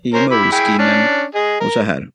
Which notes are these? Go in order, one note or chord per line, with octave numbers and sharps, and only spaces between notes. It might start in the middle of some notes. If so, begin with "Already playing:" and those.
C#4 A#4 C5
E4 G4 B5
E4 G#4 G5
C#4 D4
G#4 D#5
A#4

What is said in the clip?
i moleskinen och så här.